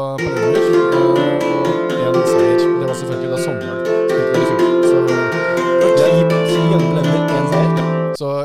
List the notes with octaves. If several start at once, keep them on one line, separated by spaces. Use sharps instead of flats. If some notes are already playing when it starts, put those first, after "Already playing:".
F3 A#4
A4
A3
G4
F3
F4
C4 E4
F3 D4
A3 E4
F3 F4
C4 F4
F3 G4
A4
A3 G4
F3
C4
C3
F3
C4
A3 A4
C3 G4
F3 E4
C4 F4
A3 G4
C3 A#4
F3 A#4
C4 C5
A3 C5
E3 E5
A3 D5
F4
E3 E4
C4 E4
E3 D4
A3 E4
E3 G4
C4 G4